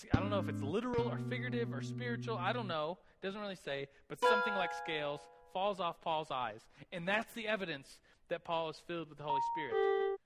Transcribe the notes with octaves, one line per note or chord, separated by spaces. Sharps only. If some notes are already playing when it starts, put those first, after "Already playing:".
G#2 C4 D4
B2 A#3
B4 F5 G#5
A#5
G4 A4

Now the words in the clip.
I don't know if it's literal or figurative or spiritual, I don't know, doesn't really say, but something like scales falls off Paul's eyes. And that's the evidence that Paul is filled with the Holy Spirit.